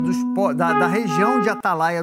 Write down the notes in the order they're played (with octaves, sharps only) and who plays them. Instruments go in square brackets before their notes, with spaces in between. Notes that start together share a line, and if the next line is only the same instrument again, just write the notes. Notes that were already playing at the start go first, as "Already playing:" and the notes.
Already playing: [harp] B3
[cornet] G#4
G#4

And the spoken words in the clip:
dos, da, da região de Atalaia